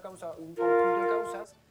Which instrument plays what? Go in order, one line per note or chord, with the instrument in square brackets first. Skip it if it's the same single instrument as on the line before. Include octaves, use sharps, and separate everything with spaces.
[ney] F4 [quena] A#4